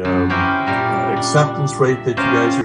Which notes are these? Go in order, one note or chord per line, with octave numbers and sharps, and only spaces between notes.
F#2
C#4 E4 G4 A#4 C5
A#2 G3 A#4
D4
E5
C#4 F4 G4 A#4 C5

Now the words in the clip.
um, uh, acceptance rate that you guys are